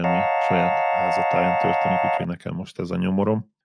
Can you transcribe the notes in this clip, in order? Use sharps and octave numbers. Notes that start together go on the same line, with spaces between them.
C#5 D#5 F5 F#5 A5 A#5